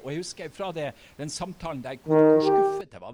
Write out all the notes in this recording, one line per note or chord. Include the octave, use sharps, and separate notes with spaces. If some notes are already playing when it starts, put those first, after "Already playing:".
D#3
G4